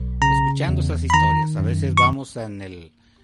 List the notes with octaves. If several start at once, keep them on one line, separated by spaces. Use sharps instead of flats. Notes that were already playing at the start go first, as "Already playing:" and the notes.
Already playing: B1
C#3 A#5
E2
B5
D#3 A#5
F#2
C#6